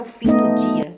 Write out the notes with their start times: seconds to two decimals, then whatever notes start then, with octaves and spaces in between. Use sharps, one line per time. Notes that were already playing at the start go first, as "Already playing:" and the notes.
0.25 A3 B3 D#4 D#5